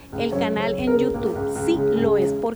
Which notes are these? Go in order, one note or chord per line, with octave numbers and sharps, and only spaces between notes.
C#2
F#2 C#5
C#3
C#5
C#3
A#4
C#3
C#2 A#3
C#2
C#2
G#3
C#3
C#2 G#3
C#3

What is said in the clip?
el canal en YouTube. Sí, lo es. ¿Por